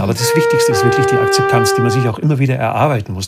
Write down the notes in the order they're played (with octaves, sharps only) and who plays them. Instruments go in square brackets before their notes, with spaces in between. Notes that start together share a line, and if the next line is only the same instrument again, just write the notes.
[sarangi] A#4
G4